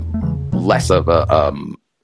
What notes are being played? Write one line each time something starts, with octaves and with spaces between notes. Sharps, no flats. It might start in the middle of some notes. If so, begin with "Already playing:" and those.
Already playing: E2
A3
C#3 E3 G#3
B2 F#3 A3
E3
E2
D3
G#2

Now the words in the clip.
less of a um,